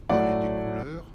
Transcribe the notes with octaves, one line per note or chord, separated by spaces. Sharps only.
A2 F#3 A3 D5 F#5